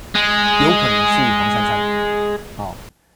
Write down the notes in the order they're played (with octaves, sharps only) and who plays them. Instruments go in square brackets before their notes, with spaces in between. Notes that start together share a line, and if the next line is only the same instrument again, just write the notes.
[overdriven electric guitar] G#3 G#4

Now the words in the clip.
有可能是黄珊珊。啊，